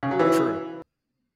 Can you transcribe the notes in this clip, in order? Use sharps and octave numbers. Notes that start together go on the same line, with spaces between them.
C#3
F#3
E3